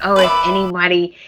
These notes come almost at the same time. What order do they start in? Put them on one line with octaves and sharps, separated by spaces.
B4 B5 D6 E5